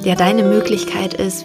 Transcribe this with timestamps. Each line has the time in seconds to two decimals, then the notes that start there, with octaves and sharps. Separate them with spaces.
0.23 C5
0.34 C5
0.45 F4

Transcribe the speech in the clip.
ja, deine Möglichkeit ist,